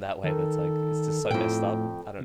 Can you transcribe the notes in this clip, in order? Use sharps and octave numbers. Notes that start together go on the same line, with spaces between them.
D#3 A4
F2 A2 G5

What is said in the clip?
that way, but it's like it's just so messed up. I don't